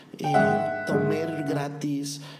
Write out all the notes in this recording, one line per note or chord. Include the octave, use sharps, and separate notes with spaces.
G5
G#2 D#3 G#3 E5 F#5
G#2 D#3 G#3
C#3